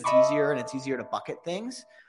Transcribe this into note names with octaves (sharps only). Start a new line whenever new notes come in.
D#5 E5 A5 B5 C#6 D6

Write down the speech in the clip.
it's easier and it's easier to bucket things.